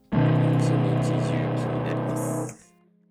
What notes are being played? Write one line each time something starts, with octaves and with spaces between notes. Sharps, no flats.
B2 D#3 A3